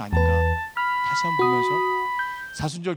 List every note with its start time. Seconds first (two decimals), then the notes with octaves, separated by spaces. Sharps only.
0.13 E2 B4 A5
0.77 B5 F6
1.39 F#4 D#6
2.19 G6